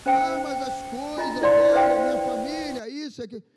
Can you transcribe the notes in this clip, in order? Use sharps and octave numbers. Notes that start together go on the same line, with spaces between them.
C#4 C5 F5 G5
D4 F4 D#5 A#5
E4 C5 D5 F5 C6
B4 C5 E5 F5 G5